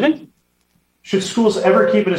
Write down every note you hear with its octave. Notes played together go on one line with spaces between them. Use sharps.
C5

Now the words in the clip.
me? Should schools ever keep it a